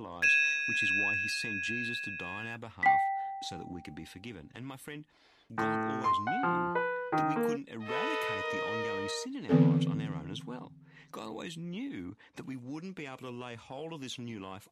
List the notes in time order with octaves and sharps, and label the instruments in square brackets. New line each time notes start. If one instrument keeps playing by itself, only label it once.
[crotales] G#6 D#7 E7
[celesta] G5 B6
[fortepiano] A2
C6
F#5
F3
B4
D#3
A#3
[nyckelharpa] A4 B4 [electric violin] D#5
[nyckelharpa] A#4
[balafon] D3 E3 B3 C4 A4